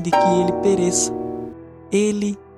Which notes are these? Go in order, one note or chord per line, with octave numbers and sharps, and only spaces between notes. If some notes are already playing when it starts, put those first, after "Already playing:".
A#2 C4 D#4 F#4 D5 G5 A#5